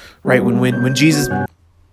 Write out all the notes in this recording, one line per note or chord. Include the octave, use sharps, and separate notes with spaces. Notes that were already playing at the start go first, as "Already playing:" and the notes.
G3 G#3 B3 F#4 G#4
G3 G#3 A#3 B3
C3 C4 C#5 G6
B3 F#4 C#5 G6
G2 C3 C#5 F#5 G#5 F#6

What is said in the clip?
right when when when jesus